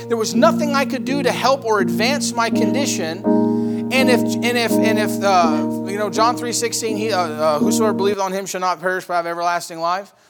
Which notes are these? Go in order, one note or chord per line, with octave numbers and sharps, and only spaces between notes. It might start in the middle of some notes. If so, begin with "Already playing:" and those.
Already playing: A#2 A#3
A#2 F3 A#3
A#2 F3 A#3
A#2 F3 A#3
A#2 G#3 D#4
A#2 G#3 D#4
A#2 G#3 D#4
A#2 G#3 D#4
A#2 A#3 D#4
A#2 A#3 D#4
A#2 A#3 D#4
A#2 A#3 D#4